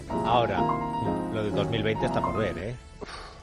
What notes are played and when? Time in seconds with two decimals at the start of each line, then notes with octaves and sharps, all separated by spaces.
0.10 C2 A#2 F3 G#3 A#5
0.24 A#5
0.34 G#5
0.57 C2 C3 D#3 A#3 F4 A#5
0.69 C6
0.81 A#5
0.93 A#5
1.05 G#2 F3 G#3 C4 D#4 A#5
1.51 D#2 D#3 F#3 C#4
1.95 A#5
2.00 C2 A#2 F3 G#5
2.11 A#5
2.24 C6
2.35 D#6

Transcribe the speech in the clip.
ahora, lo de 2020 está por ver, ¿eh?